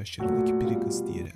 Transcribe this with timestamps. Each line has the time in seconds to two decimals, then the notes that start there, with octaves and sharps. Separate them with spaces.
0.19 A#2 F#3 A3 F#4
0.64 B2 G3 F4
1.09 G3